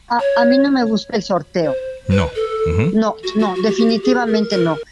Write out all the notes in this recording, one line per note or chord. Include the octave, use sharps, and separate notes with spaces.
C#5
C5
B4
A4
F#4
F#4
F#4
G4
G4
G#4
A#4
A#4